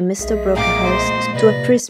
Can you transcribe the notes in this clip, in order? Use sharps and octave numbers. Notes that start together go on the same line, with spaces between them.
B1 F2 G#3 G#4 D#5 E5
A#2 A#4 F5 G5 D6
C5
C3 B4 D5 A#6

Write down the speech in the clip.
Mr. Brocklehurst to appraise